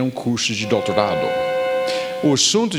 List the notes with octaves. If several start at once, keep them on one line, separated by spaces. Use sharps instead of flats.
C5 F#5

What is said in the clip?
um curso de doutorado. O assunto